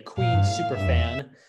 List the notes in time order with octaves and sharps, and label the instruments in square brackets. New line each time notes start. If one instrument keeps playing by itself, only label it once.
[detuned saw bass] A#2 [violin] F5
[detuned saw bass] G2
[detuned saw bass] A2 [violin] F5
[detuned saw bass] A2
[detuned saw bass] G2 [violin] E5
[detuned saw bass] E2